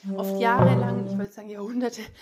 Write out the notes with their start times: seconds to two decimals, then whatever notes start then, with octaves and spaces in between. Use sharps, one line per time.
0.04 G3
0.59 B2 F3